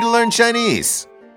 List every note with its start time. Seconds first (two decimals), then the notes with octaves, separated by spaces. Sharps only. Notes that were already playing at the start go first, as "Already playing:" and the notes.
Already playing: A#5
0.53 D#6